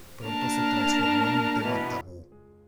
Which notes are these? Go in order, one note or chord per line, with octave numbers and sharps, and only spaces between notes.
A#3 D4 A#4 A5 F6
B2 E3 B3